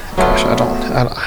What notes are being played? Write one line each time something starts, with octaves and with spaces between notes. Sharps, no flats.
F#3 A3 B3 F4